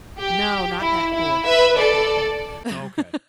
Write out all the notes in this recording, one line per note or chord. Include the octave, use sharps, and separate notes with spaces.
G4
E4
E4
B4 E5
A4 D5